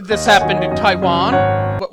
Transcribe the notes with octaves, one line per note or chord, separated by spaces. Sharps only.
D#2 D#5
C#5 F#5
D#3 F#3 D#5 G#5
D#5
C#5
F#2 D#5
C#3 F#3
G#1 C#5 F#5